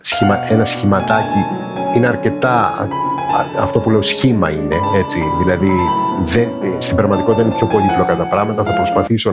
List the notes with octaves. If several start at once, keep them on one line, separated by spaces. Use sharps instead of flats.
F5
B2 F#5
D4
B2
A3 G#5
A5
D3 G#5
F#3
C#4 G#5
D3
D3
F3 G#5
C#3
B5
C#3
G#5
D3 A5
C#4
G#3
G#3
G#3
D4
B5
C#3 A5
D4
B5
C#3
F#3
B5
A5
A2 B5
B3
C#4
B2
C#4
D4 A5
A5
F3
A5
F3
G#5
F3 F#5
F3
G#3
F3 F5
D4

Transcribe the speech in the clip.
σχημα, ένα σχηματάκι, είναι αρκετά, αυτό που λέω σχήμα είναι, έτσι, δηλαδή δεν, στην πραγματικότητα είναι πιο πολύπλοκα τα πράγματα, θα προσπαθήσω